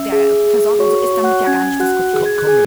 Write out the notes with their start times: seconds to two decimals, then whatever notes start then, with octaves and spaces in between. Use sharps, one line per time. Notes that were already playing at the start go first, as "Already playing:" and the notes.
Already playing: C#4 E5 E6
0.12 G#4
0.46 G#4
0.79 F#4 C#5 C#6
1.02 C#5 C#6
1.13 F#4
1.24 F#5 F#6
1.46 C#4 G#5 G#6
1.80 F#4 F#5 F#6
2.13 G#4
2.26 G#6
2.38 F#6
2.47 G#4 G#5 G#6